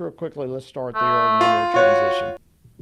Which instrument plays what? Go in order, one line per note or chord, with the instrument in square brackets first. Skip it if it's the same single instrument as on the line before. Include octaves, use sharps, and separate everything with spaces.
[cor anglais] A3
[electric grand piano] F4
[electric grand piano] F4 C#5 [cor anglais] F#4